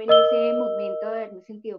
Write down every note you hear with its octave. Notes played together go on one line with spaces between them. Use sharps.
A#4 D#5 E6 G7